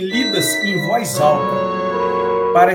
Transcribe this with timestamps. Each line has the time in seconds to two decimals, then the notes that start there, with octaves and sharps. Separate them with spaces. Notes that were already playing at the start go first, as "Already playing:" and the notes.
0.11 F#2 D#4 B6
0.71 F3 G3
1.15 F2 A#2 F#3 C#5
1.93 A#4 B5 C#6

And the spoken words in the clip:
lidas em voz alta, para